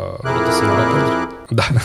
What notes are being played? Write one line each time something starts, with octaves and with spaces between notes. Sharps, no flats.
F2 E4 G#4 A#4 D6 F#6